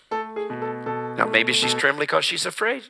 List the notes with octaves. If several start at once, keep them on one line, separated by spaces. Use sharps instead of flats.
A3 A4
G#4
B2
A4
B2 A4
A3
B2 A4